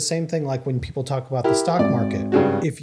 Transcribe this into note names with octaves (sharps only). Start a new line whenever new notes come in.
E4 G4 A#4
G#1 D5
G2 C#3 F#4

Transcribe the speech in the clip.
same thing like when people talk about the stock market. If